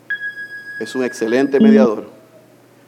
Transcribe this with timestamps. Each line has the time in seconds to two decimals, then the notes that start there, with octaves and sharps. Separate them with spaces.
0.10 G#6
1.60 A3